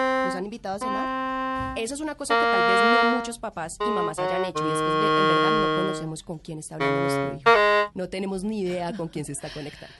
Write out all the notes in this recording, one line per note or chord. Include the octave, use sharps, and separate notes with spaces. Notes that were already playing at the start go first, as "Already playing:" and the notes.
Already playing: C4
C4
A#3
G#3
F#3
D#3
C#3
A#3
G#3